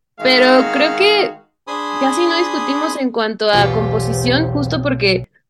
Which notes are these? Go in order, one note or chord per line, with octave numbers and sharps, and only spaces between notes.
D#3 G#3 F#4 F5
D4 G#4 C5 G#5 B5 D#6
B1 E2 F4 G4 C5